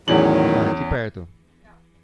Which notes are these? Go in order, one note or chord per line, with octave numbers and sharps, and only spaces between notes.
E2 A2 D#3 F#3 C#4 F#7